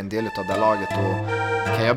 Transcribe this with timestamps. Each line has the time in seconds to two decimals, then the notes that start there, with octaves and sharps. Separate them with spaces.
0.17 A5
0.51 D#5 E5
0.90 G#2 E4
1.27 A#4 G5
1.65 A2 E4 F4